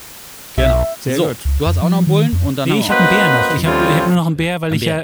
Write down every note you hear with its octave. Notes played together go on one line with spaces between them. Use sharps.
B1 E5
C#2
F2
F3
D#3
F2
F#2 A#3 B4 C5 D#5 F#5
F3 G3 A3 C4 C#4 F4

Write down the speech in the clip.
Genau. Sehr so, gut. Du hast auch noch einen Bullen und dann. Nee, ich habe einen Bär noch. Ich habe hab nur noch einen Bär, weil ein ich Bär.